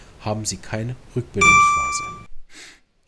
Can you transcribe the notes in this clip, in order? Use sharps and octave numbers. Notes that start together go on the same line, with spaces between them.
D6